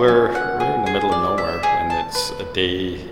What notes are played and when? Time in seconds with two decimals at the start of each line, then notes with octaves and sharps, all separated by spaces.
0.08 C#4
0.35 F#5
0.60 G#4
0.86 G#4
1.12 D5
1.38 E5
1.63 G#4
1.90 A5
2.15 B4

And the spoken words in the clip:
we're we're in the middle of nowhere, and it's a day